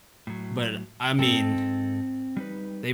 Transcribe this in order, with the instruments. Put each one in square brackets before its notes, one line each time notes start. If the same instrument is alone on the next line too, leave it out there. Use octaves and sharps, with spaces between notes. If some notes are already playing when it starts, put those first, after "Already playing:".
[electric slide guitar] A2 F#3
[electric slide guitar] G#2 A4 D#5 [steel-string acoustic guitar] C4
[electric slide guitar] G3 D#4 B4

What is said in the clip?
but I mean, they